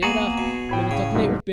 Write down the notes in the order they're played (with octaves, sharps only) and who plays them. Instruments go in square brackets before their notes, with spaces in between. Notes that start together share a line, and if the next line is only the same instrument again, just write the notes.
[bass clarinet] A#3 [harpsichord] B3 [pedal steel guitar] F#4 G#4 [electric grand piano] A#5
[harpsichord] B2
[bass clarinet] A2 [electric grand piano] G5 B5 G#6
[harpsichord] C#3
[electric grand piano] C2 G#2 F#3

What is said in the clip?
i. Og der ble vi tatt med opp